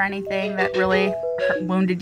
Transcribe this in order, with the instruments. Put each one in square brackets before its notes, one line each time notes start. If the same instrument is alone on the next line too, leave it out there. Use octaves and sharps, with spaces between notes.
[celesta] G4
D#5
[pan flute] G#4 [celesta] E5
[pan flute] G4 [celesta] B4
[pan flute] F#4 [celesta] B4
[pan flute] G#4 [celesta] G#5
[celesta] E5
B4
[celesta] F#4 [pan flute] C#5
[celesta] D#4
D#4